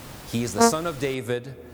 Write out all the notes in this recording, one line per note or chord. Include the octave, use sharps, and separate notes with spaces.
A#3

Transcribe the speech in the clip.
He is the son of David,